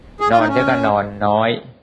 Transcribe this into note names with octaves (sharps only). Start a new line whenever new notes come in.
G#4
F4
D#4
C#4